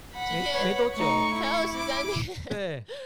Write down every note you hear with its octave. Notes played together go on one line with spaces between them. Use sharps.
F#5 B5
B4 C#5
A3 D#4 C#6
E4
D6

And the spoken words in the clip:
几天，没，没多久，才二十三天，对，